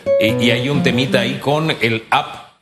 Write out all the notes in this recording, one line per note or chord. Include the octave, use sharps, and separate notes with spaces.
C#5
B2
F3
B2
G3